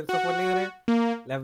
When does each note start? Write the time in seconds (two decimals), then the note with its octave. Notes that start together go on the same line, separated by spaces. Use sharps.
0.09 F#4
0.88 A#3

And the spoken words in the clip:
del software libre, la,